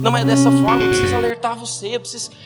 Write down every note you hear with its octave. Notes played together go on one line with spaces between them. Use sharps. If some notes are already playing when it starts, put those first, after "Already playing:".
Already playing: C3
C#4
C3 F#4
A#2
G#2
F#2